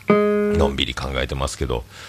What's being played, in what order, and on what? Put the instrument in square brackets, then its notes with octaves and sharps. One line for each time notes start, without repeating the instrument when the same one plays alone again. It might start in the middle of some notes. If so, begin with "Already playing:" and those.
[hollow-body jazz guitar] G#3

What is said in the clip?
のんびり考えてますけど、